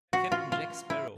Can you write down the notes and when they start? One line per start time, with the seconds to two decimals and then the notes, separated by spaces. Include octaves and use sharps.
0.13 F#4
0.32 F4
0.52 F4
0.90 E4